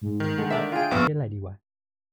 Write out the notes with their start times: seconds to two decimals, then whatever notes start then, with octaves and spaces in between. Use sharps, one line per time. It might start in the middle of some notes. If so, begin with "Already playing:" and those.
0.02 G#2
0.20 D#3
0.38 D3 G#3
0.50 D4 D5 E5
0.72 F4 G#4 G5 D7
0.91 A#1 B3 C#6 E6 F6